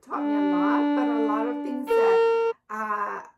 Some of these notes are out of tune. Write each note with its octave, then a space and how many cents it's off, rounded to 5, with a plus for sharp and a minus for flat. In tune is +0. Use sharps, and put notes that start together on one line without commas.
D4 -15
A#4 -30